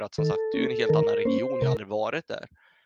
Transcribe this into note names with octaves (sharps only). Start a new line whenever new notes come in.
D#3 A4
A#3 C#4
D#3 A#4
A#3 C#4 C5
C3 A#4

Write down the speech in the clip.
att som sagt, det är en helt annan region. Jag har aldrig varit där.